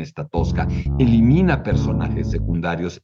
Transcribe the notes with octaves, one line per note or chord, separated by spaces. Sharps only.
C2 F2
C#2
C#2 A2 C#3
G#1